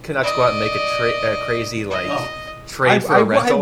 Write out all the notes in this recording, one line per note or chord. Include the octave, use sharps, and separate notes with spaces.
D5 D#5
D#5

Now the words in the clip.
Canucks go out and make a tra- uh, crazy like Oh. trade I, for I- a I rental?